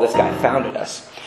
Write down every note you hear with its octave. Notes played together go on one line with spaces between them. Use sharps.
F2 C3 D#3 F#3 A#5